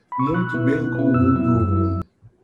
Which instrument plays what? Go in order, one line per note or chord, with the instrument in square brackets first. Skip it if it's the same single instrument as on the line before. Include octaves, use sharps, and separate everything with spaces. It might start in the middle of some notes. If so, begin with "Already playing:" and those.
[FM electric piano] B5
C#6
E6
B2 F#6
B3 E4
B2
B3 E4
F#2 E6
F#3 E4
F#2
F#3 E4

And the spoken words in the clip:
muito bem com o mundo,